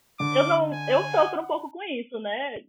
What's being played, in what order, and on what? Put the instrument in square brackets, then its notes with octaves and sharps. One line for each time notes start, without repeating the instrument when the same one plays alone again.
[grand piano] D3 [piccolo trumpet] D6
[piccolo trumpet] G#5
[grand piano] F#5